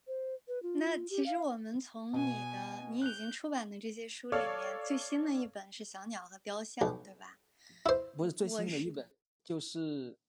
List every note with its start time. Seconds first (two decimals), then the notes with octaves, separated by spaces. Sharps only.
0.07 C5
0.48 B4
0.63 F4
1.10 G4
1.26 F5
2.13 B2 G#5
3.01 F#6 G6 F7
4.32 A4 C#5 D5 F5
6.81 B1
7.86 E4 C5